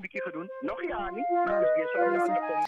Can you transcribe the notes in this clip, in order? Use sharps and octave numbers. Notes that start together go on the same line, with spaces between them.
C5
C5
C5
C5
F4
F5
F5
F4
D#5
B4
B4
F4
F5
D#4
G#5